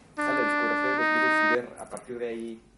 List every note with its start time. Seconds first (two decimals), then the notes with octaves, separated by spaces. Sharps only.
0.19 D4
0.98 D#4